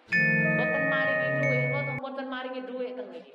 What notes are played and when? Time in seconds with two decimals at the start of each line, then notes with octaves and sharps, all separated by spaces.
0.12 D#3 F3 A3 A6 C#7 D#7
0.45 D#5
1.03 C#3 B3
1.43 C#7